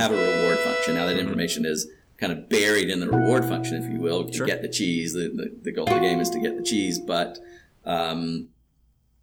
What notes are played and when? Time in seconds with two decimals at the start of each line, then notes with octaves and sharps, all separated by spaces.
0.11 B4 E5
3.11 B2 E4 F#5
5.87 F4 F#4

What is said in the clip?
have a reward function. Now that Mhm. information is kind of buried in the reward function, if you will. Sure. You get the cheese. The, the, the goal of the game is to get the cheese, but um,